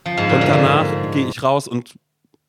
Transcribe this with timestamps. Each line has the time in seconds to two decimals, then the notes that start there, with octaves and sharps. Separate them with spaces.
0.06 F3
0.17 G#2
0.29 A#2
0.41 D3
0.53 G#2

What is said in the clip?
und danach gehe ich raus und